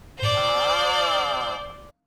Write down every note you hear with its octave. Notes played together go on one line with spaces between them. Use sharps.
C5 D5